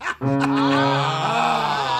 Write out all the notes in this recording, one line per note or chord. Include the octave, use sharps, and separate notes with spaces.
C#3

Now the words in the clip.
Ah,